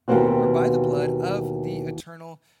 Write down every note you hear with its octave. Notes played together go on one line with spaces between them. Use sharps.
D#2 B2 E3 A#3 C4 F#4